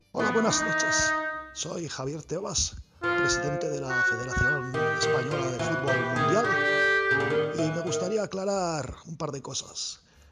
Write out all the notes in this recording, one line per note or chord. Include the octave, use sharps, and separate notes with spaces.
E3 B3
D#4
F3 F4
F#4
F#4
D#3 G4
D#3
F3
E3 F#4
E3 G4
D#3 G#4
D3 G4
C#3
D3
D#3
E3
D#3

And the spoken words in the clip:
Hola, buenas noches. Soy Javier Tebas, presidente de la Federación Española de Fútbol Mundial, y me gustaría aclarar un par de cosas.